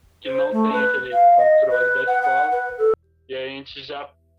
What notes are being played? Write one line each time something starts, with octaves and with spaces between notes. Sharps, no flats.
C5
A3
B4
F5
D#5
B4
F#5
F#5
B4
A4